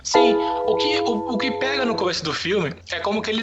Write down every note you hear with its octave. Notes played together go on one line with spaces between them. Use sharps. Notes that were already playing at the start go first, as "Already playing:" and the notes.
E4 G#4 B4 F5 A5 B5